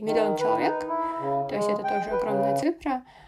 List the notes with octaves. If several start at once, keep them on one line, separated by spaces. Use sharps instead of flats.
D#3
B4
D#4
E4
C#3
G#3
G5
B4
C#3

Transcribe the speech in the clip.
миллион человек, то есть это тоже огромная цифра,